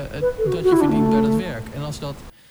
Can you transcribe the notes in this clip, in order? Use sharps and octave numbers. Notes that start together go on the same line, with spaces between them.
B4
A4
F#4
F#4
E4
D4
A3